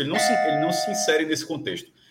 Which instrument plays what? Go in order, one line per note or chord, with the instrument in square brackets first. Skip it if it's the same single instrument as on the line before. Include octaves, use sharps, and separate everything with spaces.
[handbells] D#5 F5 F#5 A6 B6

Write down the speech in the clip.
Ele não se ele não se insere nesse contexto.